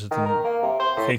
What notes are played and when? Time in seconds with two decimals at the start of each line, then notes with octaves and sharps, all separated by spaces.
0.11 D#3
0.25 A#4
0.45 A#3
0.62 C3
0.79 C5
0.97 A2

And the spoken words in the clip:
het een, geen